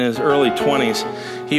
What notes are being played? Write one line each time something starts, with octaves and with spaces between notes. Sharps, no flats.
C#3 G#3 G#4
F#4 F#5
F4 F5
A3 A4
G#4
G#4
A4
B2 G#3 G#4
F#4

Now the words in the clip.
his early 20s, he